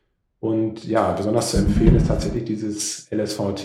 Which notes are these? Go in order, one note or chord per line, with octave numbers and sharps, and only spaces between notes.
G3
G#3
A#3
E3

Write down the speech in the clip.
Und ja, besonders zu empfehlen ist tatsächlich dieses LSVT.